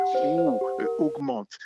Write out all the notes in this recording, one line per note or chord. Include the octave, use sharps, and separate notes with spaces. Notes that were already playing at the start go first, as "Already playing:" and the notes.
Already playing: G4 F#5
C5
C5
G4
A#4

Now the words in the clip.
ou euh, augmentent.